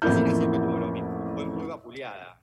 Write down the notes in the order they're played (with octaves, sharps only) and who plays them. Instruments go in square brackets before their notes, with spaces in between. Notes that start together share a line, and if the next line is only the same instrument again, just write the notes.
[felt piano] A1 F2 A#3 E4 G6